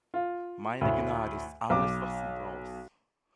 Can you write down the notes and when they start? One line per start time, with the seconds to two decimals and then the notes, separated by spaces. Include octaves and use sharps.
0.14 F4
0.81 D2 A2
1.70 B1 D6